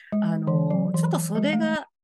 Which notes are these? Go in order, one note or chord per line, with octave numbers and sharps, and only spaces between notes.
G#3
E3
F#3
E3
G#3
A3